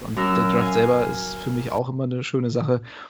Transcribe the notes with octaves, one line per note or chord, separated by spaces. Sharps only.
F#2 A#4 E6
F5 G#5